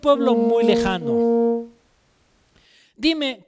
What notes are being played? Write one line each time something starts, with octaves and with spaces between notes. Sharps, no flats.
A#3
A#3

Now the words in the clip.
pueblo muy lejano. Dime,